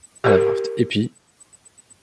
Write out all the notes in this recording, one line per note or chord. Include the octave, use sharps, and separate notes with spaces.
G4 A#4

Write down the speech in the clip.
à la draft. Et puis,